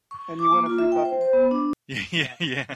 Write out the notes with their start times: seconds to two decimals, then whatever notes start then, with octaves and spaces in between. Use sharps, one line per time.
0.11 C#6
0.39 D6
0.52 A#3
0.66 F4
0.78 E5
0.92 G5
1.05 C5
1.21 C5
1.33 B3
1.51 D4